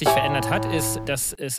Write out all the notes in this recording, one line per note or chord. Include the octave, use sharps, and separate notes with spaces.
A2 E3 E4 G4 C#5 G#5 D6